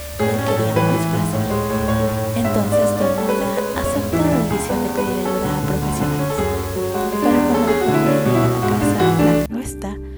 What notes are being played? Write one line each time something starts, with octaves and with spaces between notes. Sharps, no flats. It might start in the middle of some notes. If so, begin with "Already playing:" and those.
A2 G#4
C#4
A4
A2
E3 B4
E3
G#2
A2
G#3
A2
A2 C#5
A2
A2
G#2 E5
G#2
D5
G#2
D5
C#4 C#5
A3 A4
B4
C#4
G#3 B4
C#4
C#5
G#2
E3 E4
D4
C#2 E4
C#2 G#4
E2 B4
E2
B4
E2
C#4 A4
D3
D3
D2
D3
C#4
A4
F#2 G#4
C#4
F#3
G#3 F#4
G#3
D4
E2
C#4 A4
C#4 G#4
F#4
D3
E4
C#4 D4
B2
E4
B2
G#2 F#4
G#2 D4
E3 F#4
A3 D4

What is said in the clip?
Él quería más placer. Entonces tomó la acertada decisión de pedir ayuda a profesionales. Para cuando la familia llega a la casa, Frank no está,